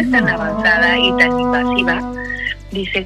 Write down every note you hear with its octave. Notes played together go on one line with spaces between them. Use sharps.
B3
A3
G#3
A3
B3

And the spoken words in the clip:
es tan mm. avanzada y tan invasiva, dice